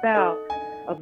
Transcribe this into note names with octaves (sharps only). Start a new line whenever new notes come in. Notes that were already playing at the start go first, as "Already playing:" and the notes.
Already playing: F#5
D#4 A4 D#5
G#5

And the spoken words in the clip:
out of